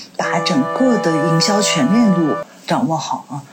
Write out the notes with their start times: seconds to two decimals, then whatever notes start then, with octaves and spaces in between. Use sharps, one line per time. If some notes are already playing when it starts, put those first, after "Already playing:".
0.23 E3 D5